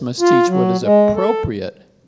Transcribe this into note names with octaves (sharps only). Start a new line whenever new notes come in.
F4
F#3
G#3
A4